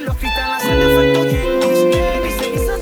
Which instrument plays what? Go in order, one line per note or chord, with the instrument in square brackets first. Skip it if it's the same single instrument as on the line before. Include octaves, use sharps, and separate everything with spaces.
[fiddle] A5
[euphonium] C#3 [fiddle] B4
[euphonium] F4 [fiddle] C5
[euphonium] A#4